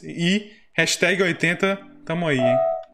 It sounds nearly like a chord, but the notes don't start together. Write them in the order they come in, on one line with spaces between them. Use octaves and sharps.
E5 F#5 D#5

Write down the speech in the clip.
E hashtag 80, tamo aí, hein?